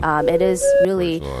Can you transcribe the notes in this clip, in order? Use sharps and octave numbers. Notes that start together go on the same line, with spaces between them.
B4
C#5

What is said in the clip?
Mhm. Um, it is really